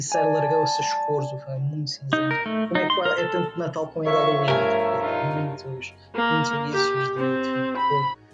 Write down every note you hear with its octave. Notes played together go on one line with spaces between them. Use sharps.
D5 G#5 A5
D#4
A#4
A3
D#4
C6
A#4
A4
F3 A#4 C#5 E5 C#6
G2 A3 A#4 G#5
D#4 F4
A#3
G4
C4
B5